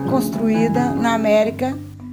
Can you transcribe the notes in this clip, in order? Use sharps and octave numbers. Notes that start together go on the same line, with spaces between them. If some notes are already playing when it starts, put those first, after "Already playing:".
Already playing: C#3
D2
D2
E3
C#3
F#2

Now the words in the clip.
construída na América